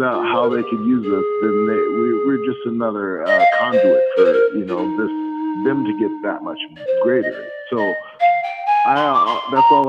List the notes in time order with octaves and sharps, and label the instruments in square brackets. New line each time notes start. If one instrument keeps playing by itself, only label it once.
[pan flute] F4
C5
A#4
G#4
G4
G#4
D#5
F5
D#5
C5
A#4
C5
A#4
F4
D#4
D5
C5
D#5
D5
D#5
F5
G5
G#5
C6
D6
C6
A#5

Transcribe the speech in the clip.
out how they could use us, then they, we, we're just another uh, conduit for you know this them to get that much greater. So I uh, that's all